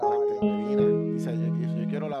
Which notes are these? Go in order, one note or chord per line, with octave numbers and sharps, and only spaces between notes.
G#4
G#3
E3